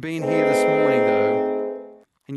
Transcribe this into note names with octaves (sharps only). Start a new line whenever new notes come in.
A3 C4 D#4 G#4 B4